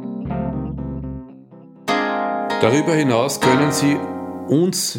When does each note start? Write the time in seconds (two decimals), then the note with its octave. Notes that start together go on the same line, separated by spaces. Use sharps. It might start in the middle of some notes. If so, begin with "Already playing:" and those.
0.25 C#2 F#3
1.88 G#3 A#3 C4 D4 F4 G#4
2.50 G#3 A#4
3.41 F#2 C4 D#4 A#4 D5 E5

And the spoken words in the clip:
Darüber hinaus können Sie uns